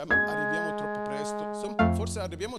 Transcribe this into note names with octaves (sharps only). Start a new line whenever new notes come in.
G#3 G#6
F2 A3 F5